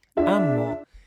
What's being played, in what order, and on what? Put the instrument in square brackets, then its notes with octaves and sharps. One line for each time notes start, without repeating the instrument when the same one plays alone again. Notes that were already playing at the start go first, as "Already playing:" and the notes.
[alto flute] D4 [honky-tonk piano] F4 G#4 E5